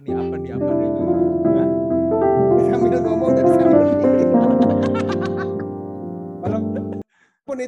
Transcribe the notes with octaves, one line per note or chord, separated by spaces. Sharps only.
F2 G4
C3 G3
D4
E4
F2 E4
F4
E4
F4
E4
C3 G3 E4
F2 E4
A4
G4
C3 G3
F4
F2 F4
E4
C3 G3 C4
F4
E4
E4
G2 D4
C4
F3
A#3
C4
A#3
G2
F3
G2
F3
G2 A3